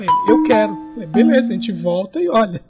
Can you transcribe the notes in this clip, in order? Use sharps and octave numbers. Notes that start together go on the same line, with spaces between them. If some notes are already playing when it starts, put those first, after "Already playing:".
B5
D#4
A5
A#3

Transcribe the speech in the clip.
Ele, eu quero. Eu falei, beleza, a gente volta e olha.